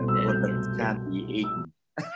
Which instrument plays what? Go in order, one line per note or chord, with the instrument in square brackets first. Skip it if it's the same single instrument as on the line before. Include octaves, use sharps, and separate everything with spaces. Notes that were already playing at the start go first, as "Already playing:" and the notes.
Already playing: [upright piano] C2 B2 A3 C4 C6
E6
G6
E6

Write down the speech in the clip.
yeah. One that can't be eaten.